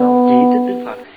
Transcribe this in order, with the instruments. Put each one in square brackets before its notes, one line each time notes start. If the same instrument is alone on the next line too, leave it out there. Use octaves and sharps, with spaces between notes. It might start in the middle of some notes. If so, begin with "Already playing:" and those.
Already playing: [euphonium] B3